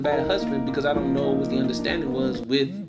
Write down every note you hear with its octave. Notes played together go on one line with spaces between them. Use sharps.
A4
D#4 A#4
A#3
A#2
F3
D#4
A#3
D4
B3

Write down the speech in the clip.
bad husband because I don't know what the understanding was with